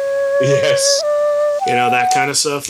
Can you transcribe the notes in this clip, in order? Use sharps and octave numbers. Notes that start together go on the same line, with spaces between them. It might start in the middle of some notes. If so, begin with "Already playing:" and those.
Already playing: C#5
E5
D5
G5
F#5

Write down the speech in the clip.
Yes. you know that kind of stuff.